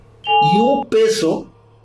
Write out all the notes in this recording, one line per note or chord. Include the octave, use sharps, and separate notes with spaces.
A4 G#5 F7 G7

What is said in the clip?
y un peso